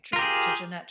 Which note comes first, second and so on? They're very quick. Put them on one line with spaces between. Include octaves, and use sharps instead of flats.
F4 A#4 G4 G#4